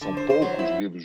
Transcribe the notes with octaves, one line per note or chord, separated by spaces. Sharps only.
D3
C5
C5
F#3
E4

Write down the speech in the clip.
são poucos livros